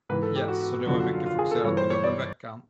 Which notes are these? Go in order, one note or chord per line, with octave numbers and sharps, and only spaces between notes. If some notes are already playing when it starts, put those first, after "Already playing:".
G#2 E3 B4
A4
G4
F#4
F#4
F#4
F#2 D3 F3 F#4
F#4
F4
F4
G#4
A4
G2 E3 C#5
C5
C#5
D5